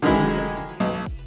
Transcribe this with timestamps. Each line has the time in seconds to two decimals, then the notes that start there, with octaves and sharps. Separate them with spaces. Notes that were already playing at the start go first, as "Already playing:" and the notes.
0.02 D3 D#3 F#3 G#3 E4
0.80 B1